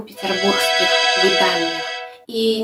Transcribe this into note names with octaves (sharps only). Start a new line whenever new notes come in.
B4 E5 F#5 G6 G#6